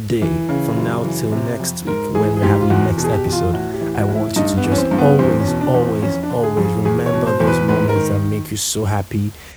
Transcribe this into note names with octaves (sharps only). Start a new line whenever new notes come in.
E3
C#3
F#2
E3
C3
F2
G#2 A#4
E3 G#4
G#4
G#2 G4
F4
E2 F#4
B2
G#4
G4
E2
F4
A2 F#4
G4
E3
F#4
A2
E4
G2 D#4
B3
E3
C#4
C4
G2
B3
E2 C4
C#4
B2
D4
E2
C4
F2 C#4
D4
D3
G#4
F2
G#4
E2 G#4
C#5
B2
C5
E2 C5
B4
G#2 B4
A#4
D#3